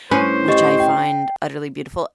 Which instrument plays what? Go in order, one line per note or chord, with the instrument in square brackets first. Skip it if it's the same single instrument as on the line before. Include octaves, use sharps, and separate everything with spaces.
[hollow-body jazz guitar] A2 B4 [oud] C#4 [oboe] C5
[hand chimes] G4 D#5 C#6
G5 C7